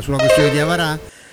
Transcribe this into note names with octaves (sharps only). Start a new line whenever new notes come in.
D#5
C5
A4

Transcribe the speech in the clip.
sulla questione di Avarà.